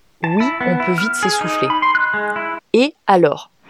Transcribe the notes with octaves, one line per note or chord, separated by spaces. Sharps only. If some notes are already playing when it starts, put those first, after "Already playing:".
A5
E4
B3
E4
F6
G#4
D#4
B5
C6
F#6
G#3
E4